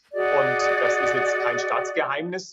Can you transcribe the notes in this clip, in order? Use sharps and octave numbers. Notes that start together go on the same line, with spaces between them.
F#4 G#4 D5 D#5